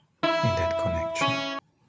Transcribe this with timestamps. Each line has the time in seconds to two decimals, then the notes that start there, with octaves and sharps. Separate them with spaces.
0.23 E4
1.21 C#4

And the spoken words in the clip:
in that connection.